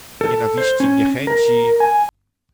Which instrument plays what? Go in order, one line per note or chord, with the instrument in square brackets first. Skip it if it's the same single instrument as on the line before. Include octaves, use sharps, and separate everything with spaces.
[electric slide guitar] A4
C5
C#4
A#4
G#5